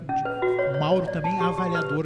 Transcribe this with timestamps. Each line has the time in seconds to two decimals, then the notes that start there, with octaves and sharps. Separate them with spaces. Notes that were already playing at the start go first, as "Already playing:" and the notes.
0.09 C#4
0.25 B4
0.42 F#4
0.59 C#5
0.74 C#5
0.92 C#5
1.07 D5
1.24 A5
1.41 G4
1.58 G4
1.75 B4